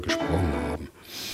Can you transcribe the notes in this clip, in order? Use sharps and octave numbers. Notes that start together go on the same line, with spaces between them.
E4
D2 C#3 E3 A3 D4
B3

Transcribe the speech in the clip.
gesprochen haben.